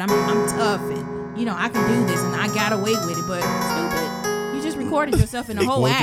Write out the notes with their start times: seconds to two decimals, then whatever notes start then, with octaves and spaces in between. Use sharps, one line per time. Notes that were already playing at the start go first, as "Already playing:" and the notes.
0.08 E2 C#3 F#3 B4
1.75 C#2 B2 F#3 C#5
2.08 C#5
2.16 D#5
2.48 D#5
2.59 E5
2.87 D#5
2.93 E5
3.03 D#5
3.14 D#5
3.41 D#2 D#3 F#3 B4
3.61 B4
3.70 A#4
3.91 C#5
3.97 B4
4.24 G#4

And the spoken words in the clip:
I'm I'm tough and you know I can do this and I got away with it. But stupid, you just recorded yourself in the whole Record act.